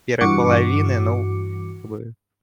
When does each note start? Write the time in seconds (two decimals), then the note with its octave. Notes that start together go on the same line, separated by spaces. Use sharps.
0.21 G2 E3 F#4 D6 C#7